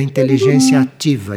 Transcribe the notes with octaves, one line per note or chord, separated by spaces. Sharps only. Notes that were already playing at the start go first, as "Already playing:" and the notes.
C5
C#4
G4
C4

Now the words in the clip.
inteligência ativa,